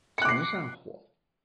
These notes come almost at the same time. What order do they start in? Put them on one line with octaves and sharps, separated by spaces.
C#7 F#6 D6 C7